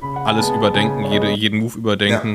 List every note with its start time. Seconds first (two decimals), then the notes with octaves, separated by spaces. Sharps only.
0.01 C#3 B5
0.16 F#5
0.27 G#5
0.38 G#3 B3 A5
0.75 C#3 G#5
1.05 C#5
1.11 G#3 B3 D#5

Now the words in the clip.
alles überdenken, jede, jeden Move überdenken.